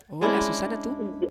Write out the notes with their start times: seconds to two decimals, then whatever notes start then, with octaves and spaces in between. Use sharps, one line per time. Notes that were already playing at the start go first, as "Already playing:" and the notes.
0.21 G#3 C#4 D4 E4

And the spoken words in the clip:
Hola, Susana, ¿tú?